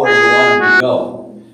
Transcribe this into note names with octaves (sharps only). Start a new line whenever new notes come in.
G#4
F#4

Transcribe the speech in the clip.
where you want them to go.